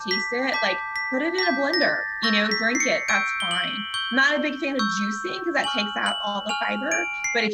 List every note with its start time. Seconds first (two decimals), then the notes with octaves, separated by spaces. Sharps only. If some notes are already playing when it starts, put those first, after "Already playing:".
Already playing: A5 D6 G6
0.11 B6
0.54 A5 D6 G6 B6
0.96 B6
1.38 A5 D6 G6 B6
1.73 A#6
1.81 A6
2.23 C#6 E6 G6 A#6
2.51 B6
2.75 C7
2.80 C#7
3.08 C#6 E6 G6 D7
3.40 G7
3.51 F#7
3.94 C#6 E6 G6 G7
4.79 C#6 E6 G6
5.64 G#5 C#6 F6 F#7
6.06 F#7
6.49 G#5 C#6 F6 F7
6.92 D7
7.24 C7